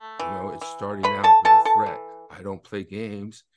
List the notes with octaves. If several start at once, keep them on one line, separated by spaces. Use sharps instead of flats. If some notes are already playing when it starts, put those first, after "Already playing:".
Already playing: A3
E3
E3
A3 B4 B5
A4 A5
E3 A4 A5
A4 A5
E3